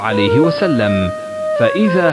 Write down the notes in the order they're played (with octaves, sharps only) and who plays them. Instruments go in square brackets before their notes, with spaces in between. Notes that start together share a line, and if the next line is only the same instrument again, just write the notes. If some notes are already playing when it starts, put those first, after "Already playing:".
[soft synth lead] B4
A#4
D5
D#5
D#5
D5
C#5
C#5
C5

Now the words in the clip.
عليه وسلم فإذا